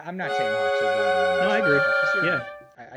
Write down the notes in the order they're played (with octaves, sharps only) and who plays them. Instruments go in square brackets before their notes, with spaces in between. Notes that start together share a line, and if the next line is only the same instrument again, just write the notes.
[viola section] G#4 F#5 [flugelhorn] C#5
[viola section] D5 G5 [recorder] F6